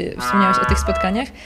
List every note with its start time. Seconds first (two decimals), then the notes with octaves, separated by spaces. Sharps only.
0.18 B2
0.86 E5